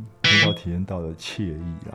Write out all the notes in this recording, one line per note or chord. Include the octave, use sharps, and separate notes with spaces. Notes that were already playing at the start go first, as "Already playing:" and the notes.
E3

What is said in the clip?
很少体验到的惬意啦。